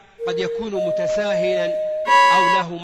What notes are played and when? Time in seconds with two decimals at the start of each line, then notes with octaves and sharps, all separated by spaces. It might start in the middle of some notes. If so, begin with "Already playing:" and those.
0.20 A#4
0.74 D#5
2.07 C#5 B5